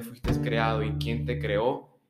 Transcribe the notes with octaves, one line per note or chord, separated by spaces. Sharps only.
D#2 D3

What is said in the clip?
fuiste creado y quién te creó,